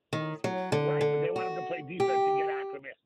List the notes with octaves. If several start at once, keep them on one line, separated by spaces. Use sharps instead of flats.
D#3
F#3
D3
D3
F#4
G4